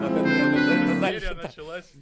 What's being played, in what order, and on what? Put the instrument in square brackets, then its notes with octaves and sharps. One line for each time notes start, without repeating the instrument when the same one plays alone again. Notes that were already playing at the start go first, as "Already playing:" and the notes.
Already playing: [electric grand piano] F3 G#3 E4
C4
[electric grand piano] D3 [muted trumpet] C5
[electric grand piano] D4
[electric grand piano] F#3 [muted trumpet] B4
[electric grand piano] A#3
A2